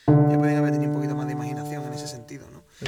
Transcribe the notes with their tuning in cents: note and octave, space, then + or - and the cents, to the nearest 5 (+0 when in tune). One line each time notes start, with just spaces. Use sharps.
D3 +10